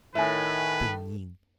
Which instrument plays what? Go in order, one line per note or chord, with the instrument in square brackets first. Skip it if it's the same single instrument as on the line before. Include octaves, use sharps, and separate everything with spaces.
[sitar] A2 [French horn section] D#3 [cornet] B4 [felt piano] E5 G#5